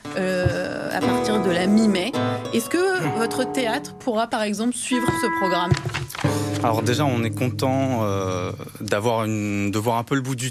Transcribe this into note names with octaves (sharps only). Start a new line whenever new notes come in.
D3
D2 A#2 B3 E4 G4 G#4
A2 C3 G#3 B3 A4
C#5
F#2 D3 G#4 F#5 A#5
E4
G#2 D3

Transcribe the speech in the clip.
à partir de la mi-mai. Est-ce que votre théâtre pourra, par exemple, suivre ce programme? Alors déjà, on est content euh, d'avoir une, de voir un peu le bout du